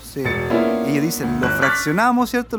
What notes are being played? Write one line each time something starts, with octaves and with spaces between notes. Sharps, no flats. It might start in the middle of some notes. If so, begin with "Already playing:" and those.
E1 B2 A6 C#7
A#3 B3 C#4 D4 E4 F4
D2
G1 F#6
C#6 D6 F6 F#6 A6 B6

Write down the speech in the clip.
Se, ellos dicen, lo fraccionamos, ¿cierto?